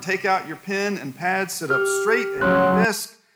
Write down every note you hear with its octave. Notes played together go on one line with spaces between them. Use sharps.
G4 F6
C#3 F#3 C#5 C6 F#6